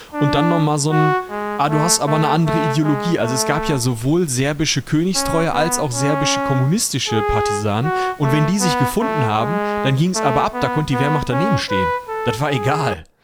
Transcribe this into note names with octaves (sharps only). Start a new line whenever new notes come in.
D4
F#4
G#3
A3
A3
A3
G#3
A3
C#4
B3
C#4
G#4
F#4
A3
B3
A3
G#3
A3
B3
B3
C#4
B4
A4
G#4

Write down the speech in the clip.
und dann nochmal so ein, ah, du hast aber eine andere Ideologie. Also es gab ja sowohl serbische Königstreue als auch serbische kommunistische Partisanen und wenn die sich gefunden haben, dann ging es aber ab, da konnte die Wehrmacht daneben stehen. Das war egal.